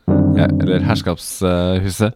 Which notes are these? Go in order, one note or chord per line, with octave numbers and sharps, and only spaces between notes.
F#2 D3 D#3 G3 C4 D4